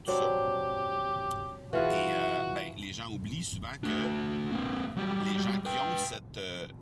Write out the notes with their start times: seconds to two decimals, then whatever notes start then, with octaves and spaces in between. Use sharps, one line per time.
0.07 F#3 C4 D4 G4
1.73 E3 F4 F#4 G#4
3.83 A3 D4
4.52 A#3 C4
4.97 F#3 G3
5.66 B4 G5